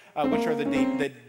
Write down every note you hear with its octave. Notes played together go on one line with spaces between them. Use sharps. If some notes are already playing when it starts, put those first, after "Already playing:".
C4
A#3
C#4
C4